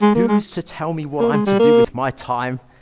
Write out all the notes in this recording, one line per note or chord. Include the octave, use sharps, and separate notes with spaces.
G#3
A#3
G#3
A#3
G#3
G3
A#3